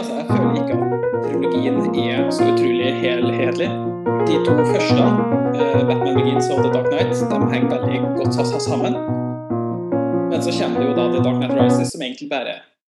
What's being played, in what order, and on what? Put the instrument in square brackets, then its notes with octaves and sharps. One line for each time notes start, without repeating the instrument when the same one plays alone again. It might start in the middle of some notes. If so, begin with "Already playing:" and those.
Already playing: [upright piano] A#3
B2 G#3
A#3
C#4
B2 F4
F#4
A#4
B4
A#2 A#4
G#4
F3 A#4
A#4
A#2 D#4
B3
F3 G#3
A#3
A#2 A#3
F3 C#4
D#4
A#2 F4
F3
A#2
F3
A#2
F3
A#2
F3
A#2 A#4
G#4
F3
A#4
B2 B4
A#4
G#4
D#4
B2 B3
A#3
G#3
A#3
B2 C#4
B3
A#4
B2 B4
A#4
F#4
B2 G#4
F#4
B2 A#4
B4
B4
B2 A#4
B3
A#3
G#3
B2 A#3
B3
A#3
B3
B2 C#4
B3
C#4
F4
B2
A#4
G#4
B2 G#4
F#4
D#4
B2
A#2
F3
A#2 C#4
F3
A#2
F3
A#2 B3
F3
B2
C#4
B2 B3
C#4